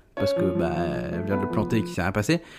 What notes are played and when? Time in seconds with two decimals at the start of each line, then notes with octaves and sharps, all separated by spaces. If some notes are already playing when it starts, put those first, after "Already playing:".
0.17 C#4 C#5
0.36 F3
0.55 F3
0.74 F3
0.93 F3
1.12 A3
1.31 B3 B4
1.50 F3
1.69 F3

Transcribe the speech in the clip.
parce que bah elle vient de le planter et qu'il s'est rien passé.